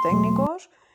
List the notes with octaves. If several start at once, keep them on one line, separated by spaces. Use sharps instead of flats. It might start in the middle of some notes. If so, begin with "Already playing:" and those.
Already playing: C6
E2 B2 F#3 A3